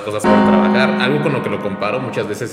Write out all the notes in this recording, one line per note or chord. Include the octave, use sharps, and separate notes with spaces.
F#3 G#3 C4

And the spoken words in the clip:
cosas por trabajar. Algo con lo que lo comparo muchas veces